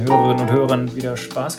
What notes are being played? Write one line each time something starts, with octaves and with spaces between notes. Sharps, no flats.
D4 A4 G5 A#5
E4 A#4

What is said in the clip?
Hörerinnen und Hörern wieder Spaß